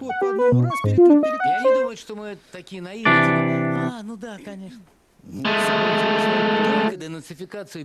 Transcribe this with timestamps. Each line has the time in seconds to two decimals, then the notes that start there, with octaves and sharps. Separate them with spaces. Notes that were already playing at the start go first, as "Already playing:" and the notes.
0.09 F#5
0.22 G4
0.38 B4
0.52 B2
0.70 C#6
0.84 G#2
0.98 F4
1.10 D4
1.23 D#5
1.40 F#5
1.64 C5
3.05 C3 E3 D4 D5
5.45 G#3 A3